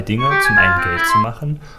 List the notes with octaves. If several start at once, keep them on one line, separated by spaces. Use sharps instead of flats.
C#6
G4
G#5
F4
C4
E4
C6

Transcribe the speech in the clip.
Dinge. Zum einen Geld zu machen